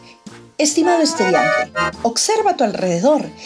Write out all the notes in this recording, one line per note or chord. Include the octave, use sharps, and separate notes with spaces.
A#3 D#4 A5
E4
B4 F#5 A#5
D5 D#5 F#5
D#2 E3 F3 C5 D#5 F6
D#2